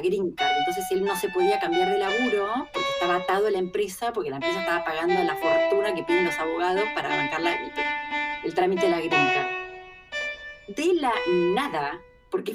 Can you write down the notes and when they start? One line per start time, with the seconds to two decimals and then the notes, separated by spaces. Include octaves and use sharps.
0.38 F#5
1.06 A5
1.39 G5
1.72 F#5
2.06 D5
2.74 C#5
4.42 E4
5.08 G4
5.42 E4
6.09 D4
6.76 D4
7.10 D4
7.43 D4
7.77 D4
8.11 D4
8.77 E4
9.11 F#4
10.12 D5
11.13 B4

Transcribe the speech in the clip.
green card, entonces él no se podía cambiar de laburo porque estaba atado a la empresa, porque la empresa estaba pagando la fortuna que piden los abogados para bancar el, trámite de la green card. De la nada, porque